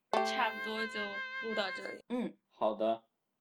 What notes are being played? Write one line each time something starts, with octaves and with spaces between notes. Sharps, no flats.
A3 G4 C5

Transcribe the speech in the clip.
差不多就录到这里。嗯，好的，